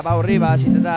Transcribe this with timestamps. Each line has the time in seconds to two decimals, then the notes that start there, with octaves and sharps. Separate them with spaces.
0.10 A2
0.29 E3 A3
0.48 C3
0.66 F#3 A3 C4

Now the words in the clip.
Pau Rivas. Intenta